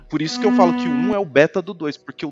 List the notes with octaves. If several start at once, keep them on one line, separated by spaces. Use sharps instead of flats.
B3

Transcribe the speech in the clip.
Por isso que eu falo que o 1 é o beta do 2, porque o